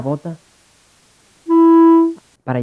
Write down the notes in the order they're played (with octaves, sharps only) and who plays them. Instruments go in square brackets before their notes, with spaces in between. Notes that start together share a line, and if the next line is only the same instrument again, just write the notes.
[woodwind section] E4